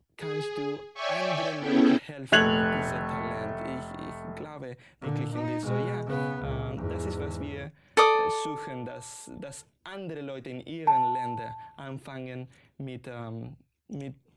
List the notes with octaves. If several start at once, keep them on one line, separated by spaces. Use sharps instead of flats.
G#4
C#5 D5 E5 G5 G#5 C#6
B3 C#4 E4 G#4 A4 G5
F1 A3 F#6 G#6 F7 F#7
A#2 D3
D#4
B2 G#3
C#3 B3
C#2 A#2
E2 G#2
A4 D5 D6 D#6
A5